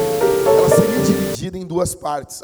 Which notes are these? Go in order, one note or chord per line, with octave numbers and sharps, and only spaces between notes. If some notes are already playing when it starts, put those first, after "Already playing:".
Already playing: E3 G3 A4 C#5 F5
G4 A#4
A4 C#5
A#4 D5
F2 D3 G3